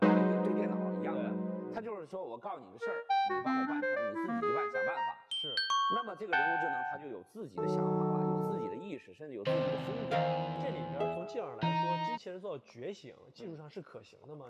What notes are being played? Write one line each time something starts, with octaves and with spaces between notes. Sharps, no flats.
F#3 G#3 D#4 B4 C5
A#4
G5
F#4
C4
D4
C5
D5
E4
A#3
G#4
C5
A#5
G7
G6
C#6
F#5 G5 A5 G6
D#3 F#3 A4
E2 C3 D#3 C5
E2 D#3 A#4 F5
G#4 E5
E3 D#4 A#5